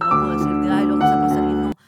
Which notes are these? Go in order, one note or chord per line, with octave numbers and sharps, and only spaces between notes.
E6
D2 D6
D3
D2
D3 F#5
D2